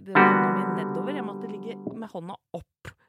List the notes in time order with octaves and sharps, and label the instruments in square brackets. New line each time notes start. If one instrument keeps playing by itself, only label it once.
[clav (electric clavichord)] D3 G3 A#3 B3 F#4 G4